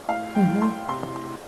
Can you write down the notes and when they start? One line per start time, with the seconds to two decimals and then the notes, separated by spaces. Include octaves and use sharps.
0.08 A2 F5
0.35 G5
0.48 A2
0.62 C6
0.89 C3 C6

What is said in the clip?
Mm-hmm.